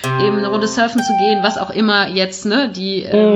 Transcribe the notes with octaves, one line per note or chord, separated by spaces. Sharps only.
C3
G5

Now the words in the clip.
eben eine Runde surfen zu gehen, was auch immer jetzt ne die ähm, mhm.